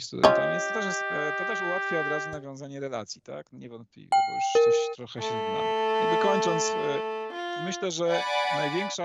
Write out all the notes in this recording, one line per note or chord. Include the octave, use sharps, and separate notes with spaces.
C#4 F4 G4 D#5
G5
A#4
A3
F4
D5 F#5 G#5 B5 D6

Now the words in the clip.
studentami, więc to też, jest, e, to też ułatwia od razu nawiązanie relacji, tak? Niewątpliwie, bo już coś trochę się znamy. Jakby kończąc, e, myślę, że największa